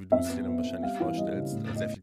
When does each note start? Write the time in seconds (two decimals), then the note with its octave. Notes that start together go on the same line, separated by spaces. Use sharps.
0.12 F2 E5
0.29 B3
0.48 B3
0.65 B3
0.82 G3 F5
1.00 E3 F5
1.17 G3 D#5
1.35 C#3
1.52 A2
1.70 A2
1.76 D#5